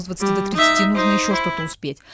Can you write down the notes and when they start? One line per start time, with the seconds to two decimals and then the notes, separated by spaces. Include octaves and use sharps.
0.21 G3
0.54 D#4 E5
0.95 D#4 C5
1.32 E4